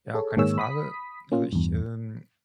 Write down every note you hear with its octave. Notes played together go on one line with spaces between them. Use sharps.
G#4 A4 C#5
G#2 D#3 A#3 G#4 C#5 E6
B5 D#6 B6
A#3 C#4 F4
E2 G2